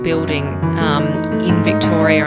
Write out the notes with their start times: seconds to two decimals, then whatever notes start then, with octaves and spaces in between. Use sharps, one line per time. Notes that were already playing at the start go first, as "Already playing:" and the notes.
Already playing: B2
0.11 F#2
0.28 F#2
0.46 F#2
0.62 E3
0.80 A3
0.97 D#4
1.14 D#4
1.32 A3
1.49 G#2
1.66 D#4
1.83 G#2
2.01 D#4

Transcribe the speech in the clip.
building um, in Victoria